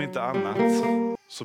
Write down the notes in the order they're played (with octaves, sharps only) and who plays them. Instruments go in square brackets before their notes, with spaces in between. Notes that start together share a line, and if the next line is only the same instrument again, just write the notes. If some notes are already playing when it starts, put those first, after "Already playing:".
Already playing: [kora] F#3
G3
G3 A#3
A#3